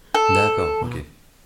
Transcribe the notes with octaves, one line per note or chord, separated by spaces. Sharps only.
A4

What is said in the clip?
D'accord, ok.